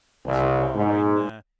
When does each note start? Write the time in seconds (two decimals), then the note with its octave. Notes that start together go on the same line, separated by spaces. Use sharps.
0.24 C2
0.75 G#2